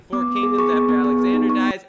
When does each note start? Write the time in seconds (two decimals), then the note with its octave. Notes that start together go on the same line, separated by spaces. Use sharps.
0.13 B3 D6
0.28 B3
0.36 D6
0.43 G#4
0.58 G#4 C#6
0.73 B3
0.89 B3
1.04 G#4
1.19 B3
1.34 D#4
1.49 B3 C#6